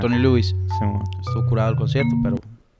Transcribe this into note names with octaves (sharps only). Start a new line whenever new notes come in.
F#2
A5
B2
D3
A#3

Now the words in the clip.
Tony Lewis. Estuvo curado el concierto, pero